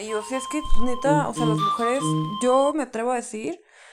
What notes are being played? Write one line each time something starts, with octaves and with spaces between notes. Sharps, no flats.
C6
A#5
C6
D#3
D#3 C6
D6
D6
D6
D#3 C6